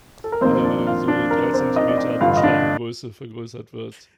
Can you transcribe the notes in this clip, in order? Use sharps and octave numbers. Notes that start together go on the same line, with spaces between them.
A4
A#4
F2 D#3 A#3 C4 C5
C5
D4 D5
F4 F5
D4 D5
A#4
C4 C5
D#4 D#5
D5
D#4 D#5
A1 G2 D3 F4 F5
D#5
D4 D5